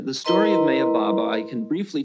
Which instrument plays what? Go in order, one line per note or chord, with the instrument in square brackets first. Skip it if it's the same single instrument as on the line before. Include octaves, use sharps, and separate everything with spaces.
[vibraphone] E4 A#4 B4 D#5 A#5 C6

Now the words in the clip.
the story of Meher Baba, I can briefly